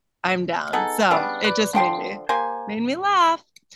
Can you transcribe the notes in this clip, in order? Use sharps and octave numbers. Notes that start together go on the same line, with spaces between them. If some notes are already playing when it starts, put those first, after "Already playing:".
B3 D#4 G#4 A4
C#3 G3 B3 D4
B4 D5
D3 F3 G5 C6
A#3 G4 C5 G#5